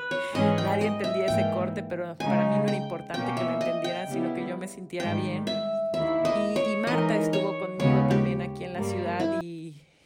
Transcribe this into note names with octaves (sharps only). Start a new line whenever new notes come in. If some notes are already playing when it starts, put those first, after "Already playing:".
Already playing: B4
C#5
G#2 E3 G#3 C#4 G#4 D#5
G5
D#5
E5
G#2 E3 A#3 G5
C#3 G#3 D#4 G#5
G5
B2 A#3 C#4 G5
E5
D#5
G5
C#3 G3 B3 E4 G4
G#2 D#3 G3 G5
E5
D#2 D#3 A#3 E4 E5
D#5
C#5
E3 G#3 D#4 A#4 D#5
C#5
D#2 C#3 G#3 B3 C#5
G4
G2 G3 A#3
E4